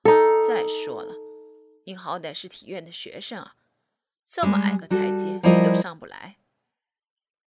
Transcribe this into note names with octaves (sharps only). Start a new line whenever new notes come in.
D#4 A4
G3 G#3
G3 F#4 A4
F3 G3 E4 F4 A#4 D#5